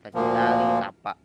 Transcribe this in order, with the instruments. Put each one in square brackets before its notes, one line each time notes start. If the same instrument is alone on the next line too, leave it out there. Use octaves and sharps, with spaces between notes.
[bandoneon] D2 A#2 F3 A#3